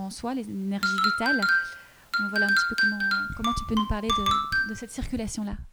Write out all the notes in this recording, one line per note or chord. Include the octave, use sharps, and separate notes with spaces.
F6
E6
F6
G6
F6
G6
F6
G6
G6
F6
G6
G6
F6
D6
C6
D6
D6
E6
G6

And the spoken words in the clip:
en soi, l'énergie vitale. Voilà un petit peu comment, comment tu peux nous parler de, de cette circulation-là.